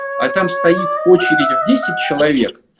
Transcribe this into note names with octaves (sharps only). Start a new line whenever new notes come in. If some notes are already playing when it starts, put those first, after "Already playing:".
Already playing: C#5
D5
D#5
F#5
E5
D#5
F#5
G5